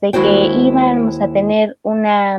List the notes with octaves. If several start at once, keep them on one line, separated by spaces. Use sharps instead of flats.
D#2 G#3 E4 F#4 C5 G5